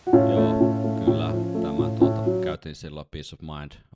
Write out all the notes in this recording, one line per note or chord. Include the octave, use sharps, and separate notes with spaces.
F#4
A2 C#4 F4
A3
A2
A3
A2
F3
A3
A2
A2
F#3